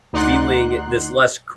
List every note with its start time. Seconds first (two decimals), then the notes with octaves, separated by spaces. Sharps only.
0.13 D2 D#4 D5 F#5 C6 F#6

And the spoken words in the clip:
feeling this less